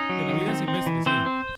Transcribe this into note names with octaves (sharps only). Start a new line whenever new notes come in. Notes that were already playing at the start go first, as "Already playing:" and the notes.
Already playing: C#4 D#4 D#5
F#3
D#3
C4
C4
E3
E3 C4 C5
C4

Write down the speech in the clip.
de la vida silvestre, sí.